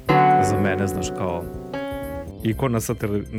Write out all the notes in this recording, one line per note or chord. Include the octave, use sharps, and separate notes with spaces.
D3 F#3 B3 C#4 F#4
C#4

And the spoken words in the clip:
za mene, znaš, kao, ikona sa tele,